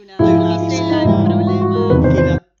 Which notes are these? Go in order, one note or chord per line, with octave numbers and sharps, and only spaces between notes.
G#2 F3 G#3 E4
E4
E4
D#4
G#2 E3 G3 E4
F4
F#4
F#4
A#4
E2 C3 D#3 B4
C5
C5